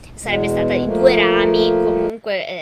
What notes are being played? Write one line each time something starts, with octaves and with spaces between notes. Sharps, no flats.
E2 B2 G#3
F3 A3 A#3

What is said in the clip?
sarebbe stata di due rami comunque